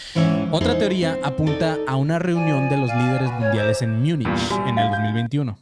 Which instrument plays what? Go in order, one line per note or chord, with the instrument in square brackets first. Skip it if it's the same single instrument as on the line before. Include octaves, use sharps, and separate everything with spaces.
[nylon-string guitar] G#2 E3 C#4 E5 G5 G#5
D#4 E4 G#4 C5
C4
D#4 A4 D5
[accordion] F3 D5 [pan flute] G#5
[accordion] D5 F5
F#4 B4
[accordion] C#4 [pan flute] C#5
[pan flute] C5 [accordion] E5 A#5 D6
[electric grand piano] E2 G2 A#2
[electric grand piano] G3 [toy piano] F#4 G#5
[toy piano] D4 F5
[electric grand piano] G6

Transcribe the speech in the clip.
Otra teoría apunta a una reunión de los líderes mundiales en Múnich en el 2021.